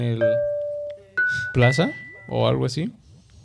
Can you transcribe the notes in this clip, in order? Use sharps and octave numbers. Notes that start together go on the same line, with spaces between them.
D5
F#6
B6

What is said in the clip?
el Plaza o algo así.